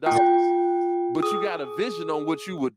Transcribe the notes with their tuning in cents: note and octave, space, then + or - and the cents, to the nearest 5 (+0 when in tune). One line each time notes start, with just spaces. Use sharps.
F4 +0 G5 +0
G#4 +20 D#6 +0